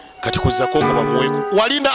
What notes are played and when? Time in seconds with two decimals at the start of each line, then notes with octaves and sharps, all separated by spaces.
0.22 F#4 F#5
0.81 D3 A#3 B3 G4 G#4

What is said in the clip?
kati kuzakooko bamuweeko walinda